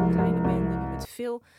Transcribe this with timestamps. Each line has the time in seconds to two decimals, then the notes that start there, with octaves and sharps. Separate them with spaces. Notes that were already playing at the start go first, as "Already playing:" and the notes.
Already playing: C2 F3 G#3
0.18 C2
0.45 C2